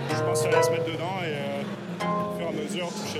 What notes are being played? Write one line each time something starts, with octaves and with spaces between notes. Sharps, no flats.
A#2 D#3
B4 E5 B5
F2 G#3 C6